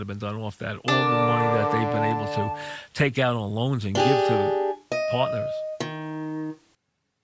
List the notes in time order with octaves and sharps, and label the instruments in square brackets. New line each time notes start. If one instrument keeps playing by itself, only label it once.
[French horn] D3 [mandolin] D4 [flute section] A#4 D6
[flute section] A5
[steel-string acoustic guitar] D4 G4 G#4
D#5
D#3